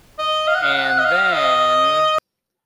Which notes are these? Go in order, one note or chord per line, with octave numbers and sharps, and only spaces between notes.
D#5
F5
F#5
F5
F#5
D#5
F5
D#5